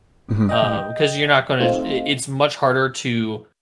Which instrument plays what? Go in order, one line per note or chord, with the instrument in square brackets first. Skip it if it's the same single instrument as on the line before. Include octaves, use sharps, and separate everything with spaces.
[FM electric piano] D#5 G5
A3 C4 D#4 F4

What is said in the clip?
Mhm. Um, because you're not going to. It's much harder to